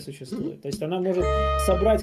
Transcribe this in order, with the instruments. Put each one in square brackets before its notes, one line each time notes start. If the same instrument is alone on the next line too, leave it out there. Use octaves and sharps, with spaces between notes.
[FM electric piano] C#2 A4 C7 [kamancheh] D#5